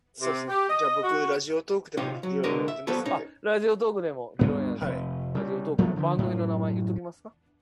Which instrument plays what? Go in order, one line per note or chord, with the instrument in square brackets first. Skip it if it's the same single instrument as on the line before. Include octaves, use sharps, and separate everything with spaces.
[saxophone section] C3
G4
D#5
F#4
[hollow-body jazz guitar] C3 D#4 F4 G4 C#5 D#5
F#3
C2 D3 G#3 A#4 C#5 D#5
E5
F3 G3 B3 A4 B4 C#5
C#4 D#4
[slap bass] D2 G2 B3
F1
C#3 G3
F#2 F3 A3 B3
D3 F3
F#2 A2